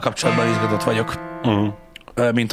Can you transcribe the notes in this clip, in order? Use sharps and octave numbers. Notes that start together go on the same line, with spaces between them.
E3 F3 E4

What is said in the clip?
kapcsolatban izgatott vagyok. Uh-huh. Mint